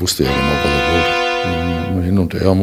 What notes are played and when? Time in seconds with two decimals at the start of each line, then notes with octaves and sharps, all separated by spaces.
0.23 B3 F4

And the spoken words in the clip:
wusste ja genau, was er wollte. Und wir hin und her haben